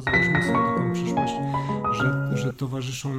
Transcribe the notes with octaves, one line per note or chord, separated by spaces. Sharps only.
A#6
F3 B6
A#6
A#3 C#4
C#6
F3
A#3 C#4
G#5
C#3
B5
G#3 B3 B5
D#6
C#3 F6
G#3 B3